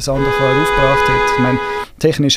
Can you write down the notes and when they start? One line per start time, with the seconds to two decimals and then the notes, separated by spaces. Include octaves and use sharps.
0.17 G#4 B4